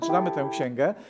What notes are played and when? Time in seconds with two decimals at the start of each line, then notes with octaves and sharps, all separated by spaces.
0.02 E4
0.09 G4
0.17 A4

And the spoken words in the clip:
czytamy tę księgę,